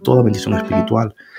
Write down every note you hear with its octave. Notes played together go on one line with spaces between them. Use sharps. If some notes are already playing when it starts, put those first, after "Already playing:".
Already playing: G3
C#4 F#4 B4
G3 A3
A3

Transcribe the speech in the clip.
toda bendición espiritual.